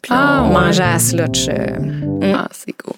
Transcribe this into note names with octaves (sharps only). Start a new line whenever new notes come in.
D3 C4
D#2
F3
A#2
C3 C4
A#1
G#3
D3
G2 D4